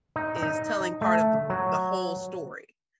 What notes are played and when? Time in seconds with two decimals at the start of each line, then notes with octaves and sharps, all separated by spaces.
0.16 D#4
0.42 D#4
1.01 A3
1.50 F#3